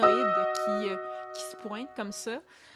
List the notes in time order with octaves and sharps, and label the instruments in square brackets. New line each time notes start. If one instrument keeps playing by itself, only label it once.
[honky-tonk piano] F#4 D#5 E6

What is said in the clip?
qui, qui se pointent comme ça.